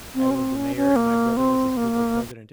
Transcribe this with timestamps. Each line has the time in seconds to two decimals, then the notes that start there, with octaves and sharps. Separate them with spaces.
0.15 C4
0.31 C#4
0.35 C4
0.56 C#4
0.76 C#4
0.96 A#3
1.37 C4
1.77 A#3